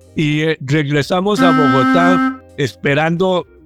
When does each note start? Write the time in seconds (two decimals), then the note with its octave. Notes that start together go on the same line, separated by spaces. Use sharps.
1.37 C4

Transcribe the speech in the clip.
Y eh, regresamos a Bogotá esperando